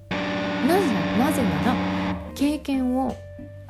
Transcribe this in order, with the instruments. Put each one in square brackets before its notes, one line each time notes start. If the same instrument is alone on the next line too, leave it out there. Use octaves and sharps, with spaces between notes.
[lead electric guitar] F#2 D4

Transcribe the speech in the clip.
なぜななぜなら経験を